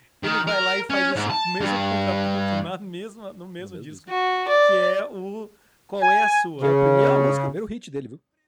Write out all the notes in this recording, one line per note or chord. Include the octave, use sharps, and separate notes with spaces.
D#3
A#4
C#4
G#2
A5
G2
F#4
D5
G#5
C#3